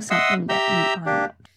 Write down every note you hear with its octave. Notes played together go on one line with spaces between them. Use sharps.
D#5 E5 F#5 C6 D#6 E6
G4 E5 A#5 E6 G6
A#3 D4 G4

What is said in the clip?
something that you are not